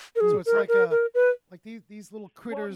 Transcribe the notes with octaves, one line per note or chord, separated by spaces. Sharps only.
A#4
G#4
A#4
A#4
A#4
B4